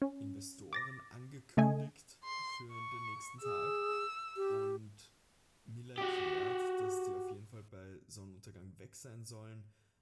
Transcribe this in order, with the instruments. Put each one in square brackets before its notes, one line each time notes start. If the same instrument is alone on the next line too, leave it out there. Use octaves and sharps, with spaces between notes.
[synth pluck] C#4
D6 A6 A#6
C#3 A3 D#5 G#5
[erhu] C6
C#6
[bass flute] G#4 [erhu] E6
[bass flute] G4
[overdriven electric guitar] F#4 G4